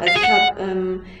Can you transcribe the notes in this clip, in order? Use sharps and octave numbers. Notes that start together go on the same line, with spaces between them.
F5
G#4
F#5